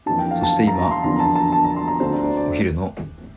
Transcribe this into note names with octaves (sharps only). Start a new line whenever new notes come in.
F2 E3 A#3 D4 A5
G5
F5
A5
A#5
A#5
C6
E2 D3 F3 A#3 D4 A#5
A5
A5
A5
A#5
C6
A#5
D2 D3 A3 C4 C5
D5
D5
D5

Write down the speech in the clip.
そして今お昼の